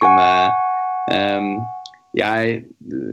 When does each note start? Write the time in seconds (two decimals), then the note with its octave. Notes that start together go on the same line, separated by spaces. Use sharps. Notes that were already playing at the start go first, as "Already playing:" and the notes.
0.01 F#5 G#5 C#6